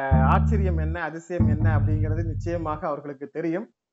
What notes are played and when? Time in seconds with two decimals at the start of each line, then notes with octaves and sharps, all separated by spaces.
0.12 D#2 D#3 A3
1.40 D1 A1 F#2 A3
1.60 F#1 G#2